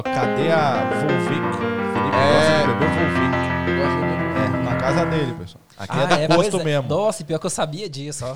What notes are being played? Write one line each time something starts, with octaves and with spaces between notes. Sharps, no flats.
C4
G#3
F3
A#2
C4
G#3
F3
A#2
G2
A#3
G3
G2
G2
A#3
G3
G2
F2
F3
C3
F2
F2
F3
C3
F2
E3
C3
F2
F1
E3